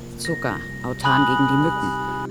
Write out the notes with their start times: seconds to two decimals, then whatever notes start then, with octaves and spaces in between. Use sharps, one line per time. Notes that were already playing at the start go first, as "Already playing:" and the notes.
0.25 A#6
1.04 G#5 B5 D#6 F#6 F#7